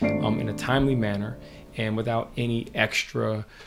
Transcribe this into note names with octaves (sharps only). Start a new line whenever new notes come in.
G#1 A3 D4 D5 C7 D7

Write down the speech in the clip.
um, in a timely manner and without any extra